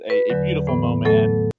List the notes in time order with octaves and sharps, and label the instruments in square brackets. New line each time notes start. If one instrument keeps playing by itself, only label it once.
[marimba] B4
E2 D3 F#3
A2 E3 B3
A2 F#3 A3 A4